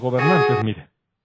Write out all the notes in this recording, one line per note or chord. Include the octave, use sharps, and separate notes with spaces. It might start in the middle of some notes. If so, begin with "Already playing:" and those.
F#4 G#4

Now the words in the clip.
gobernantes, mire.